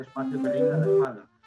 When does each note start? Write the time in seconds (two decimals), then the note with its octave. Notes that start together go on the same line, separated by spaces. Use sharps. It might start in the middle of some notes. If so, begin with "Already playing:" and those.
0.17 C4
0.32 C4
0.45 D5
0.58 B4
0.72 D#3
0.84 G4